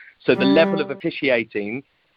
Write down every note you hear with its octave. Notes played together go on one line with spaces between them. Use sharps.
G3